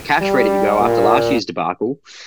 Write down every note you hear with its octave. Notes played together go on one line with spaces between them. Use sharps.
G3
A#2